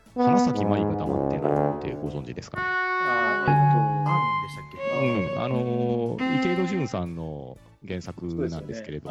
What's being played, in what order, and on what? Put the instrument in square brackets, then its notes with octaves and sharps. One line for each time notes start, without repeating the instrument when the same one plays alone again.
[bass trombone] B3
G#2
C#2
D2
[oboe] F#4
[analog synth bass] D3 [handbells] G#5
[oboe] C6
[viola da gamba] C#5
A3
[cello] C4